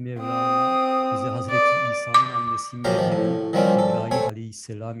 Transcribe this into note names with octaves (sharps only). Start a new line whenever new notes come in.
C4 D#6
D5
D6
F#2 C#3 F3 G4 F5 A#5
D#3 F3
A2
D#3 F3 G3 A#3 C4 C#4
A4
A3 C4 C#5 G#5